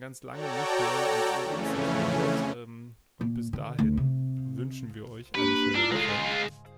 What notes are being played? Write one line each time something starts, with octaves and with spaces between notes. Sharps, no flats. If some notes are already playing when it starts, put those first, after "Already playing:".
F#4 A4 C#5 D5 G5 A#5
F2 C#3 E3 A3 C#4
A#2
D3
D2
C3
A#3 D4 G4 B4
D4 E4 F4 A#5
G#3 F4 A4
D#5 G#5
G#4